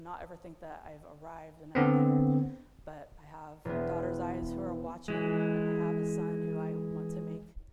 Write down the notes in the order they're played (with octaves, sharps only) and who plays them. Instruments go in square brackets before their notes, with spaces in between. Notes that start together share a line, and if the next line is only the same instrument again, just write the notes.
[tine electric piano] D3 B3 C4
[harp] E1 B3
[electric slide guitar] E3 G#3